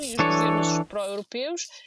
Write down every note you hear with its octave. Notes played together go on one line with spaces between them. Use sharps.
E3 D4 A4 C#5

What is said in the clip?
e os governos pró-europeus,